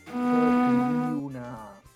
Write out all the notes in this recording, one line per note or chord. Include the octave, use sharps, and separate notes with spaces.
B3